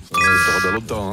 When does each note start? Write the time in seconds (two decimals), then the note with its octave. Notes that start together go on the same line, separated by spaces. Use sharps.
0.14 D6
0.18 D#7
0.21 B6
0.24 G#6
0.27 F6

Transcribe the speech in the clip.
Parce que ça fera dans longtemps.